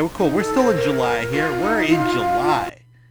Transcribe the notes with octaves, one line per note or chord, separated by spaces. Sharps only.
D#4
A4
C5
A#4
F4
D#4
F4